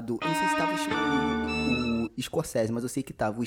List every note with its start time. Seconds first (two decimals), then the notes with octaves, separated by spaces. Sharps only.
0.22 D4 D#4 D#5
0.91 D#2 A4 F#5 D6
1.48 E6